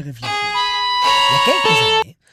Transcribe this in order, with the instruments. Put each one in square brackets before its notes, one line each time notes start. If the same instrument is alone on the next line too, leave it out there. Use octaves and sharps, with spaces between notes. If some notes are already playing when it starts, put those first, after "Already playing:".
[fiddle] G#4
[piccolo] B5
[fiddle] C#5 A#5
[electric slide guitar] A4